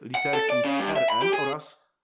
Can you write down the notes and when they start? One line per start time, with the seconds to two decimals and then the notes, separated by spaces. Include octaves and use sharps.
0.15 F#5
0.33 A4
0.50 D5
0.64 C#3
0.80 G2
0.96 E5
1.10 B5
1.22 G4
1.33 G#4